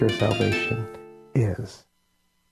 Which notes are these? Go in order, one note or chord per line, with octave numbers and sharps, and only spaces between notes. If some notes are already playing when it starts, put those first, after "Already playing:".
Already playing: D3 A3 F4 F5
D5
D#5
F5
G5
A4 A5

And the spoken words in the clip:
your salvation is.